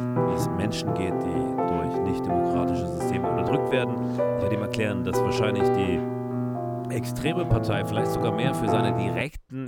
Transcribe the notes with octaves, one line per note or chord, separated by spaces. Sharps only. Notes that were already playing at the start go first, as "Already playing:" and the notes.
Already playing: B2
E3 G4 B4
E3
E3
E3 F4 A4
C3 G4
C3 G4
F3 F4 A4
C3
G4
C3
F3 F4
C3
C3
B2 G4
B2 F4 A4
B2 G4 B4
B2 G4 B4
B2
B2 B4 D5
B2 B4 D5
B2
B2
B2 G4 B4
B2 G4
B2 G4
B2 G4
B2
B2
B2 F4
B2
B2
E3 F4
A2
E3
E3 G4
E3
E3
B2 F4 A4
B2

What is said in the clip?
wie es Menschen geht, die durch nicht demokratische Systeme unterdrückt werden. Ich würde ihm erklären, dass wahrscheinlich die extreme Partei vielleicht sogar mehr für seine direkten